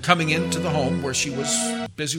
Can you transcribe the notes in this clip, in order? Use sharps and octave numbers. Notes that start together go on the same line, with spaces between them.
F2 B4
A#3 E5 F#5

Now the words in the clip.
coming into the home where she was busy